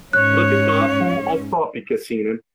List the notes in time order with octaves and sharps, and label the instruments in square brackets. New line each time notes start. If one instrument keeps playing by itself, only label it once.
[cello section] G#2 C#4 [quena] C#5 [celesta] F#6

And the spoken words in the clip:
bater papo off-topic, assim, né?